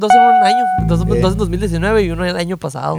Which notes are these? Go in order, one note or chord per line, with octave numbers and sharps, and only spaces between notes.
F#5
A1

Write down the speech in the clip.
Dos en un año. Dos, en 2019 y uno el año pasado.